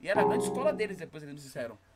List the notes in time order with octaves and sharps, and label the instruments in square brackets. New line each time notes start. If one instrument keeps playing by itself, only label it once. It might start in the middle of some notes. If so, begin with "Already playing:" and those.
[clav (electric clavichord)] C2 [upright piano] F#3 G#4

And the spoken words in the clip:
E era a grande escola deles, depois eles nos disseram.